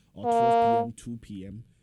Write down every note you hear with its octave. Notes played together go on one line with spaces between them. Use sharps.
A#3